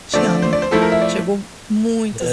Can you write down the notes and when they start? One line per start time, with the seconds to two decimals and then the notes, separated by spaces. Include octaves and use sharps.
0.13 D3 F3 A3 C4 D5
0.42 C5
0.53 D5
0.62 C5
0.71 F3 A3 E4 A4
0.82 A#4
0.92 E5
1.01 D5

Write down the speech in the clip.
te ama. Chegou muitos